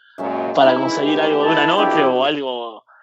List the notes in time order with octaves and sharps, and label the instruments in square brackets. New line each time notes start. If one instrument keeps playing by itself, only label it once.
[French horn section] F#2 A#2 [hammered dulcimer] G#3 C#4 E5
[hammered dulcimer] E3 D#4 [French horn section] E4
[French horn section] D2 G4
[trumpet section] E4 A5
[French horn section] F2 [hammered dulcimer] D4 F#4 B5 [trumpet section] E4 G4